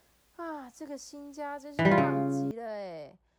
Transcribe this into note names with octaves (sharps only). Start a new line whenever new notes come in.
E3
G3
F4
C#3